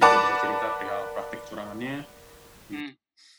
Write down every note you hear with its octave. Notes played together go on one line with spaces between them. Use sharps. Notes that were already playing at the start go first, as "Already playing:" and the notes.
A#4 B4 D5 F#5 A5 D6